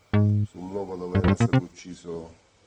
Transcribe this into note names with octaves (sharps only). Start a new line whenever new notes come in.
G#2
G2
F2
G2
A#2
C3